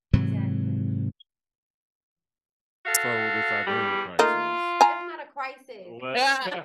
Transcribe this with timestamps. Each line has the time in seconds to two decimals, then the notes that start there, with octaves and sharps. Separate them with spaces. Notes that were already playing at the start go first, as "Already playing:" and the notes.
0.13 G#2 C3 E3 F#3
2.86 F#4 A4 F5
3.66 E2 G3
4.19 A3 A#3 D#4 F4
4.81 G#5 A#5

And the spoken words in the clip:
Exactly. So this identity crisis. It's not a crisis.